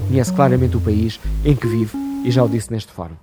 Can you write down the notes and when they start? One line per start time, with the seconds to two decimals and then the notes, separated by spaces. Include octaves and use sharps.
0.01 G2
0.27 F#3
0.58 F2
1.24 G#1
1.63 F4
1.94 C#4